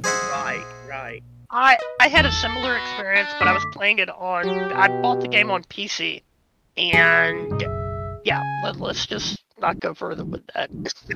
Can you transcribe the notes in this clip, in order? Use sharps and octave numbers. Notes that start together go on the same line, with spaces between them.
G#4 C5 D#5 E5 F#5
B4 D#5
G1 E2 E3 A4
F#4 B4
D4
F#2 D3 A3 D6 B6
F#3 G4
B2
E3 G#4
G#2 C3 G3 D#4
F#1 B1 F#2 E5
C#3 G#5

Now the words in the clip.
right right I I had a similar experience, but I was playing it on. I bought the game on PC, and yeah, let, let's just not go further with that.